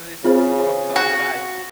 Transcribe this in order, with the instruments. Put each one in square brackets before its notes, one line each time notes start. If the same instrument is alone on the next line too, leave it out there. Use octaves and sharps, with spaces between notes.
[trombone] C#3 [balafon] C4 G#4 C5 [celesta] F4
[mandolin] F#4